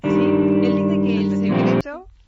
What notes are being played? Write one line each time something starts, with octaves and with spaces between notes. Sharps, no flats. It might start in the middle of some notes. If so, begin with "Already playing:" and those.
G2 D#3 G3 D4
A#2 F3 C4 G4